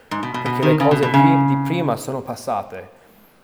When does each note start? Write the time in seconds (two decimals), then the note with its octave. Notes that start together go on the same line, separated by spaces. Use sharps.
0.11 G#2
0.23 B2
0.34 B2
0.46 B2
0.63 D#3
0.80 C#3
0.91 B2
1.03 B2
1.14 C#3